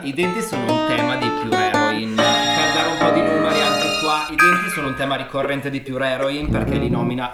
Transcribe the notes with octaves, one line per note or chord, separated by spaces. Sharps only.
A4
G3
D#4
D4
A4
F#4
D4
A#1 D5 F5 G#5 A#6 F#7
A#1 G#3 D#5
D#6 F6
D#6 G6 G#6 D7 D#7
A#1 A2
D2 C#3 F3
C#3 F3 F#3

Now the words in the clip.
i denti sono un tema di Pure Heroin. Per dare un po' di numeri anche qua, i denti sono un tema ricorrente di Pure Heroin perché li nomina